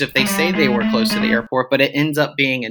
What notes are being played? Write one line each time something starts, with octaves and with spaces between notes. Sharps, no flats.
G#3
G3
G#3
A3
G#3
A3